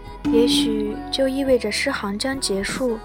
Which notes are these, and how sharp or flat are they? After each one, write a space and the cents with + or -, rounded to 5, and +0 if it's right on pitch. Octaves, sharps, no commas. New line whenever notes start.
D4 -45